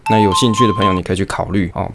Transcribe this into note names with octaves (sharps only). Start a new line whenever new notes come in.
A5
C6
C6
C6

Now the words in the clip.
那有兴趣的朋友，你可以去考虑哦。